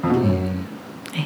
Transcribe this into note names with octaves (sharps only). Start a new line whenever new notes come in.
F2
B2
C3
A2
F#2